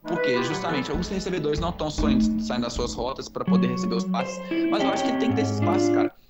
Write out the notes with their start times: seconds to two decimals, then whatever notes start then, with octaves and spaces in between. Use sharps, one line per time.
0.04 E3 G#3 A3 D#4
0.15 B4
0.35 B3 E4 F4 G4
0.49 A#2 F#3 F#5 B5
0.67 C2 E3 B3 A4
0.94 G#3
1.57 G3
1.98 A3 D#4
2.76 C#4
3.47 F#3
4.19 C5
4.51 E4
4.80 C4 C#4 G4 D#5
5.30 G#2
5.62 D4 F4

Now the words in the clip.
Por quê? Justamente, alguns recebedores não estão saindo, das suas rotas para poder receber os passes. Mas eu acho que ele tem que ter esses passes, cara.